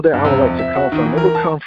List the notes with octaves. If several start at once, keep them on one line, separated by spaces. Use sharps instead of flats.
G2
C3
F2
E5
F#4
D#3
E3
A#4
A5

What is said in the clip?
that I would like to come from, it will come